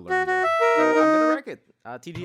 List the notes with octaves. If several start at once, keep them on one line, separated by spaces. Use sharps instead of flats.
F#4
F#4
E5
A#4
D#4
D#4